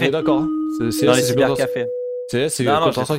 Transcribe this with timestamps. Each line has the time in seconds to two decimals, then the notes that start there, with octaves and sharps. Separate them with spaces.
0.21 D#4
0.99 B4